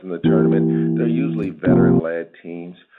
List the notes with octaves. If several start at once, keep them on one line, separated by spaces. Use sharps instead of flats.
E3 A#3 E4 G4
C3 F3 A#3 F4